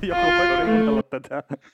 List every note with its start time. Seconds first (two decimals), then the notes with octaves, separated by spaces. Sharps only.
0.11 F4
0.65 A3